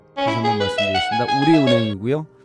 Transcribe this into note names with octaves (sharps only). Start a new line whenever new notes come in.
C#4
E4
G#4
B4
E5
F#5
G#5
G#5
G#5
E5
C#5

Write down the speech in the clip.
다시 한번 말씀드리겠습니다. 우리은행이고요.